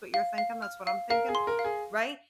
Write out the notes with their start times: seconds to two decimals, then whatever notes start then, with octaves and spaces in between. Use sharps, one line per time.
0.14 F5
0.38 F5
0.62 F6
0.87 F5
1.10 A#4 F5
1.28 G#4
1.35 C6
1.47 A#4
1.59 F5
1.64 G#4